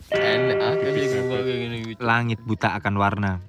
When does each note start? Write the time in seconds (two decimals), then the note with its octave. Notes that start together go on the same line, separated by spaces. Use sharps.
0.12 F#4 G4 D#5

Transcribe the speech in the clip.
enak aku sih ngomong kayak gini gitu Langit buta akan warna.